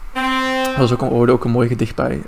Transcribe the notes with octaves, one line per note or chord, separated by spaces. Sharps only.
C4